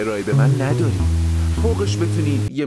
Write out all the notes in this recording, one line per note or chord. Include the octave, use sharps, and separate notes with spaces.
C#3
B2
B2
A2
F#2
E2
E2
F#2
G#2